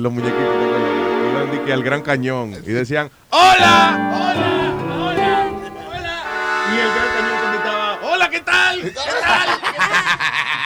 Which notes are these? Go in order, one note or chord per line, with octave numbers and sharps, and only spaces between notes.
A#3 D4 E4 F#4 G#4 A#4
G3 A3 D4 G5
C#3 D#4 E4 F#4
C#3 E3
G#3 G4 G#4
G#3 D4 F#4 G#4 A4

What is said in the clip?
los muñequitos, ¿te acuerdas? Que iban de que al Gran Cañón y decían, ¡Hola! ¡Hola! ¡Hola! ¡Hola! Y el Gran Cañón contestaba, ¡Hola, qué tal! ¿Qué tal?